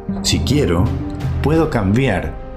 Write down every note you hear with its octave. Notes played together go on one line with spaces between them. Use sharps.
F#1 G3
E2 C3 G#3
E1 C#4
C4
E2 C3 C4
C#4
E1 D4
E2 C3